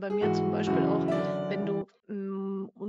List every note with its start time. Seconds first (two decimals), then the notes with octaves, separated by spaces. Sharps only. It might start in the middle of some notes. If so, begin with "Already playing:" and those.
0.10 G#4
0.21 G#2 E3 F#4
0.67 F#2 C#3 E3 F#4
1.08 E5
1.12 F#2 D3 D5
1.62 E3